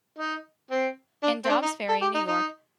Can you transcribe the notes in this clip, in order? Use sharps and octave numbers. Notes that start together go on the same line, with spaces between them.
D#4
C4
D4
C4
D4
D#4
A4
G4
D#4
D#4